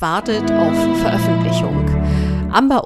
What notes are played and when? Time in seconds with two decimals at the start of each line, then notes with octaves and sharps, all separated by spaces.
0.21 G#2 D#3 G#3 B3 E4
0.94 A#2 F3 G#3
1.67 D2 D3 F#3 A3